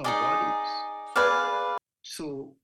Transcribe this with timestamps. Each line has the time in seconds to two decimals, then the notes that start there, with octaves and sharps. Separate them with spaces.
0.04 D#4 G#4 D5 D#5
1.16 G#4 B4 D5 F5